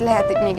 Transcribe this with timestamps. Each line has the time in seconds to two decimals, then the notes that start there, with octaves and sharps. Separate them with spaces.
0.11 E5
0.19 D5
0.36 E5